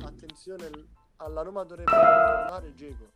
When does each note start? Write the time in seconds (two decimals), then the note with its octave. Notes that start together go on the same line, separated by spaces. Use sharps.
1.88 E6
1.93 E5
1.98 D#6
2.03 F5